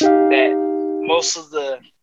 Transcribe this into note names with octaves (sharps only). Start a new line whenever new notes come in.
D#4 G4 F5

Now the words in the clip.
that most of the